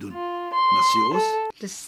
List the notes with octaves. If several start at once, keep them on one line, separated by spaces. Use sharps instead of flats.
F4
C6
A4